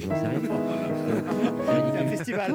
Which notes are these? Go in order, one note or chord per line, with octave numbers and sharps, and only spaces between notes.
D#3 E4 E5
G#3 B3
D#3
G#3 B3
C#5
C#3 D#4 D#5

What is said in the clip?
Je n'en sais rien. Euh, c'est C'est un ridicule. festival.